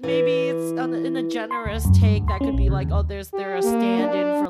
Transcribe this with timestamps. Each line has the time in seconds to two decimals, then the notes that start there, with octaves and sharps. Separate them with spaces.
0.03 E3
1.51 C6
1.65 D2
1.85 F#2
2.02 G2
2.16 D2
2.28 C6
2.41 C#4
2.53 A#1
2.69 C#3
2.82 D#2
3.33 G4
3.64 A#3
3.99 D4